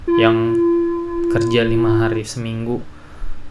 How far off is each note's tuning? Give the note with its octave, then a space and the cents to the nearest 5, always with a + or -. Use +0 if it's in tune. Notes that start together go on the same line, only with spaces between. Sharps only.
F4 -40